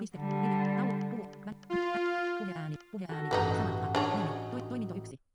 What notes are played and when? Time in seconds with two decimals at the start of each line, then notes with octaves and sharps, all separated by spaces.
0.16 D3 G3
1.70 F4
3.09 F#4 A4 A#6
3.31 A1 G2 A3 B3 D#4
3.53 F#4
3.95 D4 G#4 C#5 D#5